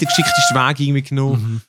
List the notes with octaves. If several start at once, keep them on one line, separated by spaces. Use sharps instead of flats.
F5
F#5
F5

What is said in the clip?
den geschicktesten Weg irgendwie genommen Mhm.